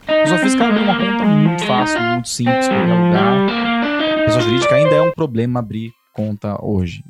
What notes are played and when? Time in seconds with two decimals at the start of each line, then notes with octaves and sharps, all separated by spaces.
0.09 D#4
0.27 D#4
0.42 C4
0.61 A#3
0.70 G#3
0.76 A#3
1.00 A#3
1.23 G#3
1.46 F3
1.62 G#3
1.78 D#4
1.96 F4
2.47 C4
2.71 G3
2.81 F3
3.15 G3
3.48 A#3
3.65 A#3
3.83 D4
4.00 D#4
4.17 D#4
4.39 F4
4.62 D5
4.85 C5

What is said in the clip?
pessoa física abre uma conta muito fácil, muito simples, qualquer lugar. Pessoa jurídica ainda é um problema abrir conta hoje.